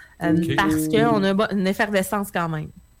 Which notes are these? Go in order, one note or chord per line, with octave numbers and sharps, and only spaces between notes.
D#3
E3
D#3
D3
D#3
D3